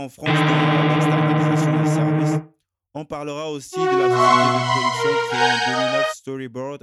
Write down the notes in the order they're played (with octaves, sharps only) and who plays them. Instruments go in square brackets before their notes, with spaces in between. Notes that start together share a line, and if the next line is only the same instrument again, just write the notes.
[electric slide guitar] D3 D#3
[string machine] F#4
B2 E5 F#5 C6 C#6
B5 C6
A#4
F#5 G#5 A#5 G6
D#5